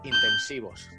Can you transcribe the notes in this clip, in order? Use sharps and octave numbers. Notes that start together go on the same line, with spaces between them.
G6